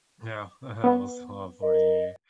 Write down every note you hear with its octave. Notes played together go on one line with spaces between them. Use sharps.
B3
A#4 D#5